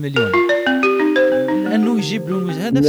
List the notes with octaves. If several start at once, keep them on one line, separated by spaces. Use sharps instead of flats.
A#4
F4
D5
C4
G4
D#4
C5
C4
D#4
A3
G4
D3
C5
G4
C4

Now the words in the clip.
مليون. لأنه يجيب له المج- هذا نفس